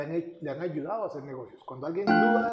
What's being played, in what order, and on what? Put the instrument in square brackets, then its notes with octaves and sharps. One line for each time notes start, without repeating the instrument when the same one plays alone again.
[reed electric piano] A3 G5 F#6 [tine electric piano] D4 F4 F5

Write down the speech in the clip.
han, le han ayudado a hacer negocios. Cuando alguien duda